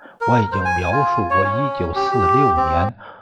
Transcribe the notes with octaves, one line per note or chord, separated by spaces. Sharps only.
A#4
C5
G#5
F4
C#5
C#4
G4
G4
C4